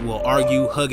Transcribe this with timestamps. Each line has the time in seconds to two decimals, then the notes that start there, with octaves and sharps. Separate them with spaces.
0.20 D5